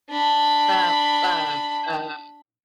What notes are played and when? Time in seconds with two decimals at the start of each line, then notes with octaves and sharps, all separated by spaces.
0.10 D4 B5